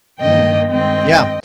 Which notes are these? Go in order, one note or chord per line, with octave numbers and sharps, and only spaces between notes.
G2 D#3 A#3 D#5 G5
G2 D#3 G#3 C4 D#5 G5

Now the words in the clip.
Mm. Yeah.